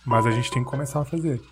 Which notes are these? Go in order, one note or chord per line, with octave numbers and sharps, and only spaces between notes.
F#4 B5
C#5
F#4
C#5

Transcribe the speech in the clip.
Mas a gente tem que começar a fazer.